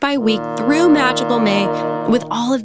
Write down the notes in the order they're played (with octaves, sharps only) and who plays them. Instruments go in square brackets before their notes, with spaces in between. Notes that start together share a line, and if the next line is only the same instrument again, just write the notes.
[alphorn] A#2 [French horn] D#3